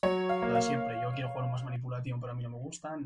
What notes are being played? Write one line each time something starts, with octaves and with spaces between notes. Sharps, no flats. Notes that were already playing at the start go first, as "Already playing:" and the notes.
F#3 C#5
F5
A#3
F5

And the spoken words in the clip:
lo de siempre, yo quiero jugar un más manipulativo, pero a mí no me gustan,